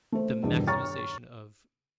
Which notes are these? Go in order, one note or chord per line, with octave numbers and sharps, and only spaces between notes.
A3 C5
E2 G2 B2 D#3
C#5 A#5 C#6 F6 A6